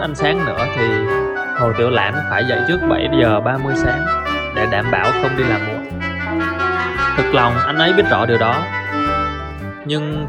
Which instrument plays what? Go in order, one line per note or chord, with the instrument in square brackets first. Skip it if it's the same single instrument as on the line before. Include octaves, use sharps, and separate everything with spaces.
[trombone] G4 [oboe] D5
[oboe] C#5
D5
[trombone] G4 [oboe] B4
[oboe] C#5
F#5
E5
D5
C#5
F#5
G5
[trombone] F#4
E4
E4
[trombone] E4 [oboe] F#5
[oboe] F#5
E5
[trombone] D4 [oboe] D5
[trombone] F#4 [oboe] C#5
[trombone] G4 [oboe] B4
[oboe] A4
[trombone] F#4
[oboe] G4
[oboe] D4 [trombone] E4
[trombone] C#4
[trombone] C#4 [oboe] E4
[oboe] D4
[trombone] E4
[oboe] C#4
[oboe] C#4 [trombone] F#4
[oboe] C#4
B3
C#4
[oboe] D4 [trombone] G4
[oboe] C#5
E5
[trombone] E4 [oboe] F#5
[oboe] G5
B4
A4
B4
[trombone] D4 [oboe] A4